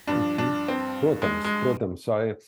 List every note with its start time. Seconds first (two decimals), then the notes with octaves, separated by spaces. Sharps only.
0.07 G2 F3 D4
0.38 D4
0.68 C4
1.22 G#3
1.45 G#3